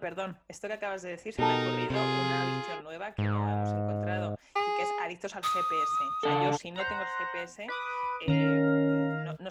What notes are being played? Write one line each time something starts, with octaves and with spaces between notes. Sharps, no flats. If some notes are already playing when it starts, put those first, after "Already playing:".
B2 D#4 G4 A4 A#4
C3 F4 G#4
G#2
G#4
D#6
C#3 D4 A4
C5 F#5 A#5
B4 D6 D#6
D#3 C#4 F5 A#5